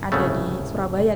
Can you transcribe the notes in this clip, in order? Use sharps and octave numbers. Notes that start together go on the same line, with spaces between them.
C2 A2 C#3 A3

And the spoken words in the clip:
ada di Surabaya